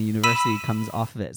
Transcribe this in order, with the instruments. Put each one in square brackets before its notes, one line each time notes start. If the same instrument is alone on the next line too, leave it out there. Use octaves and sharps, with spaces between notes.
[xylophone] B5 E6 B6 D#7 E7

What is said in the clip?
the university comes off of it.